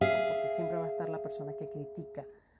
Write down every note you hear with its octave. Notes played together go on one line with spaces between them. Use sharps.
G#4 E5 F5